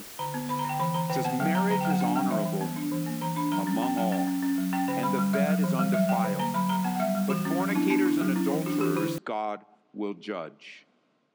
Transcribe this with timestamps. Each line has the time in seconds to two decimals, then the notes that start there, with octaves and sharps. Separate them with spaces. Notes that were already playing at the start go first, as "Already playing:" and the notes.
0.19 D3 A#5
0.34 B3
0.49 D3 B5
0.59 A#5
0.64 D3 G5
0.80 E3 B5
0.94 E3 A#5
1.10 D3 G5
1.25 B3 F#5
1.40 F#3 G5
1.55 F#3 A#5
1.70 D3 A#5
1.81 F#3 G5
1.90 F#5
2.01 D4 F#5
2.16 G3 G5
2.30 E3 E5
2.46 E3
2.61 B3
2.76 D4
2.92 E3
3.06 A#3
3.21 E3 A#5
3.36 D4 B5
3.52 F#3 A#5
3.67 C#4
3.82 C#4 G5
3.97 F#3 F#5
4.12 C#4 G5
4.27 C#4
4.42 C#4
4.58 F#3
4.73 C#4 G5
4.88 D3 G5
5.03 G3 B5
5.18 G3
5.33 F#3 E5
5.49 F#3
5.64 E3
5.79 G3
5.94 F#3 E5
6.09 F#3 G5
6.24 D3
6.39 A#3 A#5
6.54 F#3 B5
6.69 F#3 A#5
6.84 B3 F#5
6.95 F#5
7.00 G3 E5
7.15 G3
7.30 E3 F#4
7.45 C#4 F#4
7.60 F#3
7.69 D4
7.75 B3 E4
7.90 B3 D4
8.06 D4 E4
8.21 F#3 F#4
8.36 C#4 E4
8.51 E3
8.66 D4 F#4
8.81 E3 G4
8.96 D3 E4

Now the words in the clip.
It says, Marriage is honorable among all, and the bed is undefiled. But fornicators and adulterers God will judge.